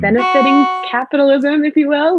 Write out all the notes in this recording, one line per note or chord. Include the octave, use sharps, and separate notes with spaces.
F#4